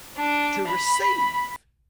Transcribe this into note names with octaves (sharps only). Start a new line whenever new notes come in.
D4
B5